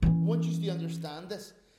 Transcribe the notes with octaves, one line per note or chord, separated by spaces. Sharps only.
E3 C#4